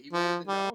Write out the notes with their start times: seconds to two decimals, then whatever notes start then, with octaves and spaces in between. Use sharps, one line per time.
0.13 F3
0.48 G3